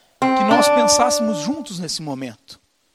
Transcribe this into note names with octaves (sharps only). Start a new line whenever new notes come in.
C4
D4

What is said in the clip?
que nós pensássemos juntos nesse momento.